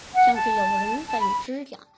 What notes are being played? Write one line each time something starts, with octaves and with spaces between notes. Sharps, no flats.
F#5
A5
A5
B5